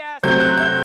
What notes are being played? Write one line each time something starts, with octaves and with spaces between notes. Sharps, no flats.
C3 F#3 A3 C4 G6
F#6
G6